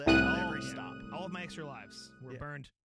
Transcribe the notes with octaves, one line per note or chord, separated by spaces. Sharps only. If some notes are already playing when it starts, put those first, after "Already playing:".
C2 A2 D#6 F#6 D#7